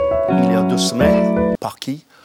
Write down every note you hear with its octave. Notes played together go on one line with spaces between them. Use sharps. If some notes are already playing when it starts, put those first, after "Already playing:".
Already playing: B4 C#5
E5
F#3 C#4 F#4
F#3 A3 E4 D5
B4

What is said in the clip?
il y a deux semaines par qui